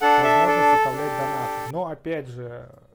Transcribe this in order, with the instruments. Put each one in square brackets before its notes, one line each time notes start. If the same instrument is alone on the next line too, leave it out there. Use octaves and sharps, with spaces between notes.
[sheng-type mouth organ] D4 A4 F#5
E5
A4
D4 G4